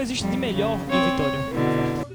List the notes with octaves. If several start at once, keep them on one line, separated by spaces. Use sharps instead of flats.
F2 G3
C#3
C4 C#5
C#5
B2 D3 E4